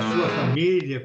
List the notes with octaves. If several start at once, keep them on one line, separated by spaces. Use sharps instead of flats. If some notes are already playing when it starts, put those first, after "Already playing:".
Already playing: A2
B4
F3 A4
G#4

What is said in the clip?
sua família